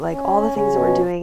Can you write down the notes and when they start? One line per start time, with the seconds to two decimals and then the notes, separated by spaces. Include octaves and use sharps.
0.13 C#4
0.56 C#3 C#4
0.77 B2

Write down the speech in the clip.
like all the things that we're doing